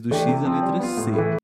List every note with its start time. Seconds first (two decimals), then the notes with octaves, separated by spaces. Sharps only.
0.11 E3 A3 D4 G4
0.28 C3
0.45 F3 C4
0.63 G3
0.80 B3 F4
0.97 A2
1.13 E3 A3 E4